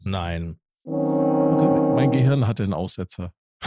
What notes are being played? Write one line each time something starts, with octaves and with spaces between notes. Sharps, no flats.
D#3 F#3 C4 C#4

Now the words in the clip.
Nein. Okay. Mein Gehirn hatte einen Aussetzer.